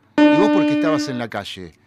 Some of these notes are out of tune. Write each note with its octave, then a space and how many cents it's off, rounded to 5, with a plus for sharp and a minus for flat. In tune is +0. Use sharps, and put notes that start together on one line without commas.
D4 +25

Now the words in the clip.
¿Y vos por qué estabas en la calle?